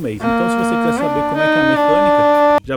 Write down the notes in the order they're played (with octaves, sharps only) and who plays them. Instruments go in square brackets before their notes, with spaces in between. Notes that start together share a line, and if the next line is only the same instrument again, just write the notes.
[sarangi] A#3
D4
D#4
D4